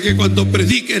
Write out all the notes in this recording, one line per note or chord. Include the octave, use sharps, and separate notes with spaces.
G2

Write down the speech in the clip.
que cuando prediques